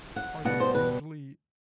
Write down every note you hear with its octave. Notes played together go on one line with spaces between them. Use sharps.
F#5
B2 G3 B3 F#5
C5
B4